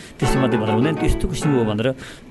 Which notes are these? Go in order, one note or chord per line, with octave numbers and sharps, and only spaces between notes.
B1 A2 F#3 A3 F#4 A4
A4 C#5
G#4 B4
F#4 A4
E4 G#4
D#4 F#4
E4
C#2 B2 A3 C#4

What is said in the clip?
त्यस्तै मात्रै भनेर हुँदैन त्यस्तो किसिमको हो भनेर